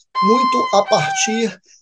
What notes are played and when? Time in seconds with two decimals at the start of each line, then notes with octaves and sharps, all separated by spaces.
0.15 C6
0.87 G5